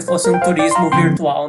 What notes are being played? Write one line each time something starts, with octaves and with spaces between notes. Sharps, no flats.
C5
A#4
G5
C5 F5
D5 G5
C6
F5 A#5
D3 F3 C4 G5 C6